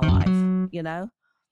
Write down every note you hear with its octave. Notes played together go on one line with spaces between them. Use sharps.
D#3
E2
F#2
D#3
F#3